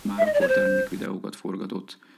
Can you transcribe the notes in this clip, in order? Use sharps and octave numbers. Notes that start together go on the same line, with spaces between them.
E5
D#5
D5
C#5
C5